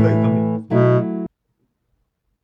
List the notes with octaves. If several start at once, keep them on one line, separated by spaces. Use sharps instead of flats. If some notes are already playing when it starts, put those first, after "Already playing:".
Already playing: A2 E3 A3 E4
B2 F#3 A3 E4